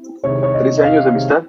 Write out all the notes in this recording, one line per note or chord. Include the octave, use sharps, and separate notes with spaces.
C2 C3 D#3 G#3 C#5
C#5
D#5
D#5
F5
C3 D#3 G#3